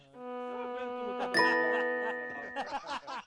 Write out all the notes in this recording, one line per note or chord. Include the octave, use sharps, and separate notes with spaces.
B3
E4 A4 B4 A6 A#6